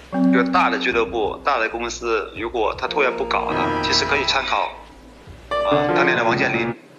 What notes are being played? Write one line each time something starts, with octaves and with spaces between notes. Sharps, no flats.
F#3 C4
F3 A#3
F2 B2 D#3 E5 G5 G#5 B5
D5
D3
F3
A#2
C#2
A#2